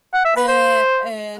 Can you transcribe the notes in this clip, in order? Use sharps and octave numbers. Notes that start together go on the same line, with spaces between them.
F#5
E5
B4
C5